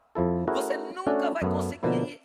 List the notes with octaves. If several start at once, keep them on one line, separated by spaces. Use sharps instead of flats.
F2 F3 E4 A4
A3 C#4 E4 F#4 G#4 A#4
A3 C#4 D4 F#4 A4 C#5
F#2 A3 B3
B2 D3 F3 A#3 E4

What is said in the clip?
você nunca vai conseguir